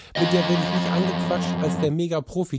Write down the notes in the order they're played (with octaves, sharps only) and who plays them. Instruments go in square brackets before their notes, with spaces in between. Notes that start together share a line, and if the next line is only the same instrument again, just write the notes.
[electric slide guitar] F#2 F3 D#5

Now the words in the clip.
mit der werde ich nicht angequatscht als der Mega-Profi.